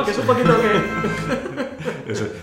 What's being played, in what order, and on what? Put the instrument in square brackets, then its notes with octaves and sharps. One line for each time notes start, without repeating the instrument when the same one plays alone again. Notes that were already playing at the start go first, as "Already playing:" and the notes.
[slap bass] A1 E3 A3 [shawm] C5 [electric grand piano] E6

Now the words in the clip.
es. Que es un poquito que... Eso es.